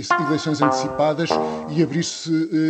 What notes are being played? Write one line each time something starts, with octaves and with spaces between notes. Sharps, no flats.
F4
C3
D#2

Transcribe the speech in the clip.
eleições antecipadas e abrir-se